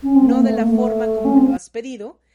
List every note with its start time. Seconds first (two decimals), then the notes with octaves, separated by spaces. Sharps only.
0.03 C#4
0.15 C4
0.28 A#3
0.42 A3
0.62 A#3
0.71 A3
1.25 C#4
1.35 C4